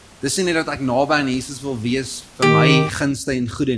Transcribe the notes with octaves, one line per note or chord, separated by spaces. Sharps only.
D#3 G4